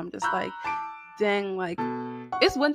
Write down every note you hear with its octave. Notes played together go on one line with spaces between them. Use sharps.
A#5 B5 C#6 E6 F#6 G6
A5 D6 D7
B2 A4
F#5 C#6